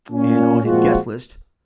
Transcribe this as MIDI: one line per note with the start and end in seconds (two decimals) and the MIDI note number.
0.11 0.59 46
0.11 0.59 61
0.64 0.98 46
0.64 0.98 53
0.64 0.98 56
0.64 0.98 60
0.64 0.98 65
0.64 0.98 66